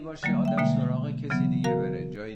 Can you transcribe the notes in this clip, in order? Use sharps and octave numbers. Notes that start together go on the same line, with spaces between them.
D3 F#3 G3 A#3
E5 G5
B2 D3 G#3 A#3 E5 G5
C#3 E3 F#3 B3
F#4 A#4 F5 A#5